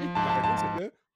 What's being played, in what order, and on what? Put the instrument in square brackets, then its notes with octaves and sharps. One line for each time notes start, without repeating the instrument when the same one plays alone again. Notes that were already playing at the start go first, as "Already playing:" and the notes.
Already playing: [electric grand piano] F3
[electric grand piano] G#2 [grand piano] A5
[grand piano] A5
[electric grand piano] G#2 [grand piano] A5
[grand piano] A5